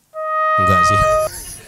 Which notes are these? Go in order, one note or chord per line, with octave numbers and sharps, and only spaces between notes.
D#5